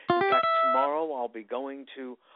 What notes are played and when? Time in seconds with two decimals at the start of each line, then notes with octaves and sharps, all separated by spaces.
0.10 F4
0.21 G4
0.32 E5
0.43 E5